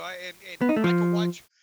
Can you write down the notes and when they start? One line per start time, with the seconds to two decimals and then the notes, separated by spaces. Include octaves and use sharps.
0.61 B3
0.69 D#4
0.76 A3
0.84 F3